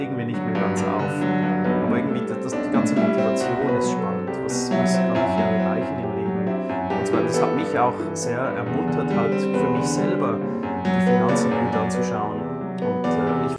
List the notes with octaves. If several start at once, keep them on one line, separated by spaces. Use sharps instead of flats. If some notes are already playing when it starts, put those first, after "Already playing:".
Already playing: G2 F#4
D3
F#3 F#4
G2
G2
D3
F#3
G2
B1 B4
A2
G3 A4
C4
B1 D4
A2
G3 E4
C4
C2 F#4
B2
B4
F#3
A4
C4
C2 G4
B2
F#3 E4
C4
F#2 E4
F#3
C4
F#2
F#2 G4
F#3
D4
C4 E4
F#2
G2 G4
E3
B3 A4
G2
G2
E3
B3
G2
E2
D3
G3
C4
E2 B4
D3
G3 C5
C4
F#1
F#2
F#3
B3
F#1 D5
F#2
F#3 D5
B3
E2
C3
F#3
B3
E2 D5
C3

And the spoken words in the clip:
irgendwie nicht mehr ganz auf. Ja. Aber irgendwie, das, die ganze Motivation ist spannend. Was, was kann ich erreichen im Leben und so weiter. Das hat mich auch sehr ermuntert, halt für mich selber die Finanzen gut anzuschauen. Und äh, ich